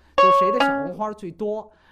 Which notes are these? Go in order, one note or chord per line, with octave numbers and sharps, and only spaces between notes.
C#5
C#4